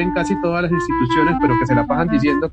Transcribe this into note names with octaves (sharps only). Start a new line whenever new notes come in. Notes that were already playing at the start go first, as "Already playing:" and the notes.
Already playing: D4
F4
E4
E4
C4
D4
E4
D4
B3
A3
F4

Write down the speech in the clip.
en casi todas las instituciones, pero que se la pasan diciendo